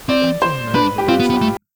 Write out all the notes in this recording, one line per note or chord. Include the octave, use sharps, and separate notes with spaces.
C4 D5
C5
D4 B4
G4
C4 F4
B3
B3
A3